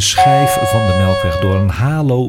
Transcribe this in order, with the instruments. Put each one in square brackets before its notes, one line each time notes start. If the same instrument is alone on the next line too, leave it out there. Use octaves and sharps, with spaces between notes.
[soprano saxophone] C#5 [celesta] F#5